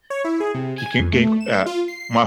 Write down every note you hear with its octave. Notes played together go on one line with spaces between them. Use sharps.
C#5
E4
G#4
C3
G#5
F2
A3
E7
F4
C7
C7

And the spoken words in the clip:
que quem, quem, uma